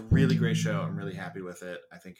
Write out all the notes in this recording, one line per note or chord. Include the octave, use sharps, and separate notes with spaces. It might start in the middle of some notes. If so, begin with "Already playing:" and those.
A2 D#3 E3 A3